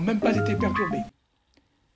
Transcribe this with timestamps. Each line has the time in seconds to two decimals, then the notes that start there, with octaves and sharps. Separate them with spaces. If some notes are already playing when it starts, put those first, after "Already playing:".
0.22 A3 B3 D#4 G4 G#4 D#5
0.34 G#2 G#4 F5 F6
0.57 F2 G3 B3 C6
0.74 C6 C#6 D#6 G#6 A6 B6
0.90 G#3 A3 F5